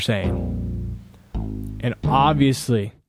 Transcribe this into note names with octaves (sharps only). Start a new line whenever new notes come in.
A#1 F2 A#2 G3
G#1
D#1 D3 D#3 G#3